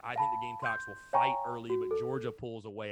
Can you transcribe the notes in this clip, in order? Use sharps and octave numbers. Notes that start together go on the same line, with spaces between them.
F5 A5 B5
C6 G6
C#5 F5 G5 G#5 A#5 C#6
F#4
A4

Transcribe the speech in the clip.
I think the Gamecocks will fight early, but Georgia pulls away.